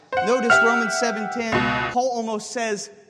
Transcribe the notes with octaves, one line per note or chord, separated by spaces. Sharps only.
C5 F#5
G4 E5 F#5 F6
C#2 B2